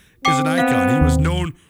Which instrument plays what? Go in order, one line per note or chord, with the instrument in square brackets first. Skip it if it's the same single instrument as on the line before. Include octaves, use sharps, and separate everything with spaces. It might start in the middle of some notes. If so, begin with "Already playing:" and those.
[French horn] C4 [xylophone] G5 D6 C7
[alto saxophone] B3 [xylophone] F5
[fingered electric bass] D#2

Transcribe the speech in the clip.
is an icon. He was known